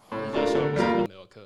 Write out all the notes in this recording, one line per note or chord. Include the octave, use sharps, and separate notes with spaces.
A2
A3 D4 F4 A#4
D3
G3 A#3 F4 A#4